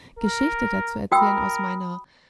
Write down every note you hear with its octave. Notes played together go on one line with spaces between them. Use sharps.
A#4
F#4 A#4 G5 B5 D#6 E6